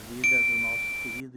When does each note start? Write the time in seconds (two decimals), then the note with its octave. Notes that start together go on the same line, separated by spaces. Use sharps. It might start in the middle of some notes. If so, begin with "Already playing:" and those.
0.24 D7